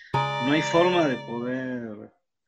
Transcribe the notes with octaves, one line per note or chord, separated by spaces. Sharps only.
C#3 G#3 D5 A#5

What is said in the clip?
no hay forma de poder